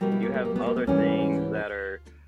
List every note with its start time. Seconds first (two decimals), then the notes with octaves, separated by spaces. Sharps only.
0.01 B2 G3 A#3
0.12 E4
0.23 A#3
0.34 A3
0.45 A#3
0.56 B3
0.66 A#3
0.76 B3
0.87 G#2 E3 G3 C#4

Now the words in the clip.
you have mm-hmm. other things that are